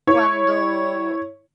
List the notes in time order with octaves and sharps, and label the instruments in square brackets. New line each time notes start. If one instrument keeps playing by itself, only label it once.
[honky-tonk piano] E4 C#5